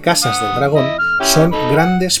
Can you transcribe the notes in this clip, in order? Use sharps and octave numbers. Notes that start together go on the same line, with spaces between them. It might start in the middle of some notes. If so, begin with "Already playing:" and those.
F#5 D#6
E4 D#5
F6
C#4 E4 G4
D#4 A4 B5
F#5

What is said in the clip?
casas del dragón son grandes